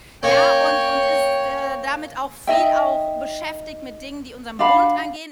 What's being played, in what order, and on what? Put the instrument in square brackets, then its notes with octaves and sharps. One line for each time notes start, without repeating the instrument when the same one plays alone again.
[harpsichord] A#3 C#4 [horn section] C#5 G5
[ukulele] D#4 D#5 E5 G5
D4 F#4 F5 B5